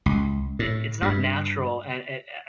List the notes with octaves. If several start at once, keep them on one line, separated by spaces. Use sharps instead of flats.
C#2
A2
G2